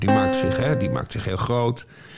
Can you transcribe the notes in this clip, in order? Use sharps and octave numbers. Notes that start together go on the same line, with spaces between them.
C4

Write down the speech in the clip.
Die maakt zich, die maakt zich heel groot.